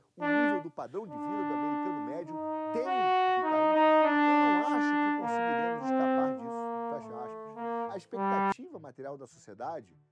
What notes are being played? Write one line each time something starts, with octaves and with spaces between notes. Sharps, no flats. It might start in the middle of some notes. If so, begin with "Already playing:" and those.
D4
D4
D#4
F#4
D#4
D#4
D4
D4
A#3
C4
A#3
A3
A#3
G3